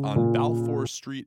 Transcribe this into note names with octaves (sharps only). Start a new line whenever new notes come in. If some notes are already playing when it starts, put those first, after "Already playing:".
Already playing: C#3
A#2